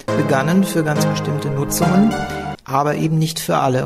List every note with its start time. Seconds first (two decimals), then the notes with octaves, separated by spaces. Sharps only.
0.08 A2 E3 G#3 C5
0.96 G#2 D#3 G#3 C5
1.82 D#2 D3 G3 F5
2.11 F#5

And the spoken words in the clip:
begannen für ganz bestimmte Nutzungen, aber eben nicht für alle.